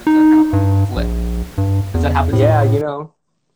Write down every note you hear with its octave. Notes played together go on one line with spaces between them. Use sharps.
D#4
G2
A#1
G2
E2
A2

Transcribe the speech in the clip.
it's a kind of a, a flip. Does that happen? to Yeah, you? you know,